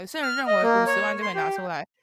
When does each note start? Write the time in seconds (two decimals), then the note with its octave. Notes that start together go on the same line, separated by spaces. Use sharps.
0.23 F6
0.47 D#5
0.63 A#3
0.87 C#5
1.22 C6
1.35 G4